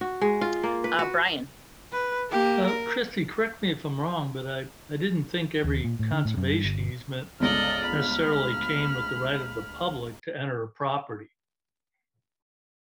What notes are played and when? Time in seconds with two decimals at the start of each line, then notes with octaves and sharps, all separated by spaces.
0.01 F#4
0.21 G#3
0.41 F4
0.64 A#3
0.84 B4
0.99 F#4
1.92 B4
2.30 A#3 G4
2.66 A#4
5.64 D#2
5.84 A#2
5.99 A2
6.12 D3
6.25 A2
6.37 F#2
6.51 G2
6.65 G1
7.40 G1 C#2 A4 D5 D#5 F6
7.85 D2 B5